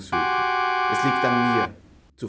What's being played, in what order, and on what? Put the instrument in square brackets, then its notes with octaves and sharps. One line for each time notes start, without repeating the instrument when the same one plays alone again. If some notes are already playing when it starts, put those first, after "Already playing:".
[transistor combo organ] F#4 G4 F#5 G#5 C6 D6